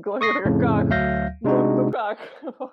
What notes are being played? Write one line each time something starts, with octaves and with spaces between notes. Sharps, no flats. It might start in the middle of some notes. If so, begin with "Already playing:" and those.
C#6 D#6 A#6 C7
F2 A2 C#3
D2 F#3 E5 F5 G6 A#6
C3 G#3 D4 D#4 F#4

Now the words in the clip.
голове. Такая, как? Ну, ну как?